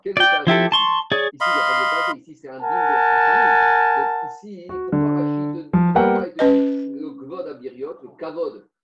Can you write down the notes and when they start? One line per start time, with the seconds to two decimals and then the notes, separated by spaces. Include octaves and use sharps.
0.17 D5 G5
0.47 F3 E4 G4 A4
0.72 A5 C6 C#6
1.12 G#4 C#5 D5
1.41 D#5 F5 B5 C6
2.61 A#4 F#5 G#5 A5
4.69 F#4
4.92 D3
5.73 F3
5.95 G3 A#3 B3 A#4 F#5 G5
6.39 C#4 B4 D#5